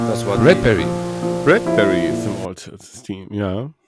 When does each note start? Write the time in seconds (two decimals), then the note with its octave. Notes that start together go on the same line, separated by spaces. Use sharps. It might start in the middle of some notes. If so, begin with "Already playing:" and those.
Already playing: A#2
0.35 A#2
0.78 F3
1.23 F3
1.66 F3 E4
2.10 A#2